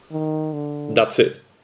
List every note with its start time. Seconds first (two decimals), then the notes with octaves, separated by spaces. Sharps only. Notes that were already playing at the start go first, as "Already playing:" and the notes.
0.11 D#3
0.53 D3